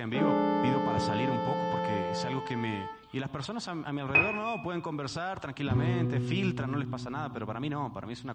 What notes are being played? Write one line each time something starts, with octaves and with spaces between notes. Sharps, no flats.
F3 G#3 D4 A4
D#7
A#1 B2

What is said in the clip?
en vivo, pido para salir un poco porque es algo que me... Y las personas a, mi alrededor no, pueden conversar tranquilamente, filtran, no les pasa nada, pero para mí no, para mí es una